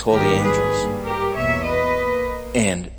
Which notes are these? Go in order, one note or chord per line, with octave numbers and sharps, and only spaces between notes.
G#2 D#3 G3 A#3 G4 A#4
G#4 B4
G2 G3 A#3
G4 A#4
E2 B2 A#3 C#5 E5
B4 D#5
A#3